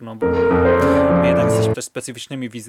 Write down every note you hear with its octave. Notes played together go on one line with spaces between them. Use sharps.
F2 A#4
A#4
F2 A#4
C5
C#3 D5
D5
F3
D5
A2